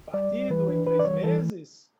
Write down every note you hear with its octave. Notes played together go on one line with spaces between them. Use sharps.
G3 D5
G3
E3 B4
D4
E3 B4
D5
G3 C#5
E3 A4